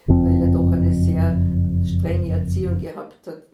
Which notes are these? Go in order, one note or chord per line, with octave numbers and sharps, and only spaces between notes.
F#1 F2 F3 C4